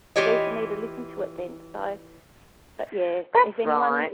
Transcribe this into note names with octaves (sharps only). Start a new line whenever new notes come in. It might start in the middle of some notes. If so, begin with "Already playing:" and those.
E3 F4 G4 C#5 D#5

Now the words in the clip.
to be for me to listen to it then. So, but yeah, That's right.